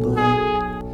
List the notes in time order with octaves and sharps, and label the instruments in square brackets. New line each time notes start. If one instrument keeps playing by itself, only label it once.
[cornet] G#4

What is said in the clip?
blood.